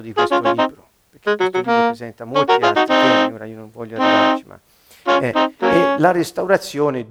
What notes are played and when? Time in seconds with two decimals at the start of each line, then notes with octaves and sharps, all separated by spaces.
0.17 F4 G#4
0.31 C#4 F4
0.45 C#4 F4
0.58 C4 D#4
1.27 G#3
1.40 F#3
1.54 F#3
1.67 A#3
2.36 C#4
2.49 F#4 A#4
2.62 F4 G#4
2.76 D#4 F#4
2.90 C4 D#4
3.99 C4 D#4
5.08 C#4 F4
5.35 C4 D#4
5.62 F#3 A#3 C#4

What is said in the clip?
di questo libro, perché questo libro presenta molti altri temi, ora io non voglio arrivarci, ma eh, è la restaurazione